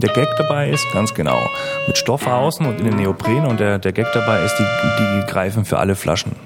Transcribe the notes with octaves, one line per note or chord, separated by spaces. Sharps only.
D#5
C#5
C#5
G#2
G#3
E2
E4
F#3
D5 F5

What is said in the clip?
Der Gag dabei ist, ganz genau, mit Stoff außen und in den Neopren und der, der Gag dabei ist, die, die greifen für alle Flaschen.